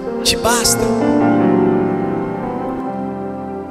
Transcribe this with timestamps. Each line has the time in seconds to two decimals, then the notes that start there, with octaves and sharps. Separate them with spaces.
0.07 A#3
0.26 A#3
0.45 A#3
0.64 A#2
0.82 A#3
1.01 D4
1.21 A#2
1.40 F#3